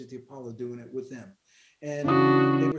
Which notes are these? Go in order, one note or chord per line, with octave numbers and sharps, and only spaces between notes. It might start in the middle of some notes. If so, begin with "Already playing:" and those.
C#3 E3 D4 F#4 D#6